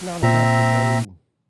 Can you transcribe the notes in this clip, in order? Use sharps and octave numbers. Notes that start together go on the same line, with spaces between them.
A#2 C4 E5 A#5